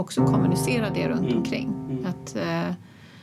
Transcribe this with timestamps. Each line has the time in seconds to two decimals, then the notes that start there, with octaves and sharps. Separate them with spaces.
0.18 D#1 C3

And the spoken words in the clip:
också kommunicera det runt Mm. omkring. Mm. Att eh,